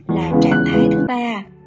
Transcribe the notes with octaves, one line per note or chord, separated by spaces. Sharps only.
E2
C#3 E3 G#3 B3
E2 F#6
C#3 E3 G#3 B3